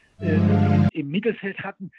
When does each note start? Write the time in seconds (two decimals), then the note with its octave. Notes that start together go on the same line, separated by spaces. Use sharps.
0.18 G2 D3 F3 G#3 E5
0.46 F5